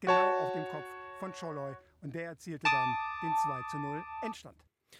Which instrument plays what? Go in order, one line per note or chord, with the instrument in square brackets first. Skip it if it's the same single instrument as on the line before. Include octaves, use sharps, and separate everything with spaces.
[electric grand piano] F#4 C#5 A5
[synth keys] A5 D6 D#6